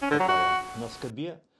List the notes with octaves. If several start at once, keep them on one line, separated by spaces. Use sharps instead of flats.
C#4
D3
F#3
F#4